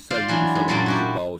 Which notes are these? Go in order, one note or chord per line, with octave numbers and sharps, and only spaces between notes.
F4 C5 D5 F5
E3 F#3 D4 E4
G#2
F#2 A#2 F#3 A#3 A4
E4 F#4 G4